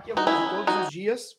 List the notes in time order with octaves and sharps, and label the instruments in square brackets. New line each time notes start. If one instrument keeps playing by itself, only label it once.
[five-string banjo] D#4 F#4
C#4 E4
D#4 F#4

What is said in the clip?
Que eu uso todos os dias.